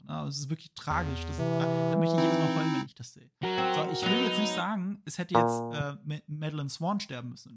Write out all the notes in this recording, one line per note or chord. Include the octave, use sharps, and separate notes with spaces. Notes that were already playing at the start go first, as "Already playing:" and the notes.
E2
C3 E3
C4 D#4 E4
F#3 F#4 A#4
C4
F#3 B3 D#4
A#2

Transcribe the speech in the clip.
Ne? Es ist wirklich tragisch. Das ist tra da möchte ich jedes Mal heulen, wenn ich das sehe. So, ich will jetzt nicht sagen, es hätte jetzt äh, Madeline Swan sterben müssen in